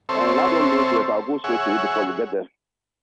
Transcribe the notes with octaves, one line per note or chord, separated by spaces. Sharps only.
C4 A4 C5 C#5 E5
G#4 C#5 E5 F#5